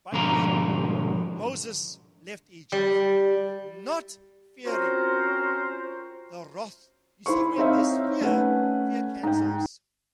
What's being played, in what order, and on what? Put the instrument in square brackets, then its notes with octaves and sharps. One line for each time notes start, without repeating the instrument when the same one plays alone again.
[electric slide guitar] G#2 B2 D3 F3 A#5
[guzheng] G3
[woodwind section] C4 C#4 F4 F#4 A#4 C5
[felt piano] E4 C5 C6 C#6
C4 D#4 C5 C#5 E5 F5
A3 C#4 B4 F#5
G#2 G5